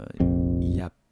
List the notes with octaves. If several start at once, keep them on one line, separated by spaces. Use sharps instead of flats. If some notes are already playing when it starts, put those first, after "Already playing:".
F1 A#1 F2 C4